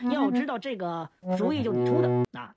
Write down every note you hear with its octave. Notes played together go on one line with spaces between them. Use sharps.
B3
C#4
B3
F#3
F#3
G#2
B2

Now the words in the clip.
要知道这个主意就你出的 啊！